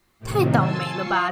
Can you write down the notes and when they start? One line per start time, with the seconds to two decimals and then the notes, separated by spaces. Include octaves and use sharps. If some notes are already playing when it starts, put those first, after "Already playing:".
0.19 A2 C3 D#3
0.55 G#5 A5 C6 E6 A6
0.90 F4 C#6 C7